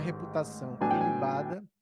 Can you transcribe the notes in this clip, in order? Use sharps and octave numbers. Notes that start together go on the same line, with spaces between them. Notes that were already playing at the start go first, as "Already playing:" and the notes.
Already playing: A1 G#2 D#3
A2 F#3 B3 D4 G#5
G5
G#5